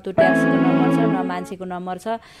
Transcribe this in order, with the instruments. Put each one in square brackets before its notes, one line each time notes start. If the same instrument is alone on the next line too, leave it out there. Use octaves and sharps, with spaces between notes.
[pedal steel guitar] E3 G#5 [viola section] A3 C#4 [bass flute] C4 [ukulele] E5